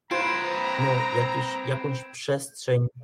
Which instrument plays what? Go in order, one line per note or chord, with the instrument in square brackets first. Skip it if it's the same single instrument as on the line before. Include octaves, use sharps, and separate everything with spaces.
[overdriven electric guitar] C4 B4 [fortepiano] F4 C5 [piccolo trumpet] A#5 [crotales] G#6 D7 E7